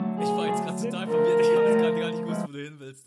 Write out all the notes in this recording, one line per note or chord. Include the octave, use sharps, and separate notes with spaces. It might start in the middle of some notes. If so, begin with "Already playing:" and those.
Already playing: D3 F#3 A3 D4
G#4
D3 F#3 A3 D4
D3 F3 A3 A#4
D3 F3 A3
F3 G#3 B3 E4